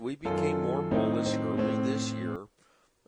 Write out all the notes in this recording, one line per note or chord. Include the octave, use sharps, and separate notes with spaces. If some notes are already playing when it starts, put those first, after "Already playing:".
F#2 D#3 F4 A4
A2 C4 D#4
C4
A2 C4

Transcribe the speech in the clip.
We became more bullish early this year.